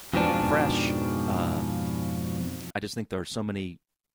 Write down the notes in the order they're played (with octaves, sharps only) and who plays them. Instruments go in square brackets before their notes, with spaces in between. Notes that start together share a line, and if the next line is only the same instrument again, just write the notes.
[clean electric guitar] F2 G#2 B2 F3 D4